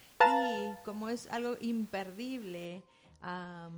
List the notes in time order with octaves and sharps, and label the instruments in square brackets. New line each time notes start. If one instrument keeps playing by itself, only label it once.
[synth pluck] B4 F5 A5 A#5 A6